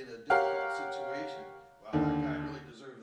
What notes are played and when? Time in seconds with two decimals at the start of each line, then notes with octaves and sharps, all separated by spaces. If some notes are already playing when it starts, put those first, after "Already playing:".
0.30 G4 A#4 C#5 F5 F#5 F6
1.93 D#2 D3 D#3